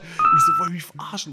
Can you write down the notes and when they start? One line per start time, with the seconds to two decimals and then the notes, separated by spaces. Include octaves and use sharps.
0.19 D#6
0.25 E6